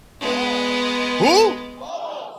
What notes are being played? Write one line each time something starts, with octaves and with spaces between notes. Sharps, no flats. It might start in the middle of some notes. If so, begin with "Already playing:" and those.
G#3 B3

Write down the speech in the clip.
All. Who? All.